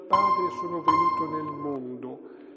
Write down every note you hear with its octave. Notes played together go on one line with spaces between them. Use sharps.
C6
C6